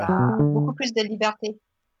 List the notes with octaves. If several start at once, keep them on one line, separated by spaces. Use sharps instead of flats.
F#3
B2
A3
D3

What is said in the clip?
t'as beaucoup plus de liberté